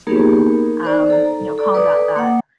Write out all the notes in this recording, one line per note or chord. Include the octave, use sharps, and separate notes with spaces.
A#3 B3 D#4 G4 G#4 A#4
D#4 C5 D5
A4 A#5
A4 D5
B4 D5 D6 D#6
A#3 F#5